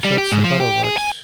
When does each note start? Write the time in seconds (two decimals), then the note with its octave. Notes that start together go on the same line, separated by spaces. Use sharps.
0.04 G3
0.18 G4
0.32 G#2
0.44 F3
0.60 G4
0.84 G#4
0.97 G#5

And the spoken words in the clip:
się odseparować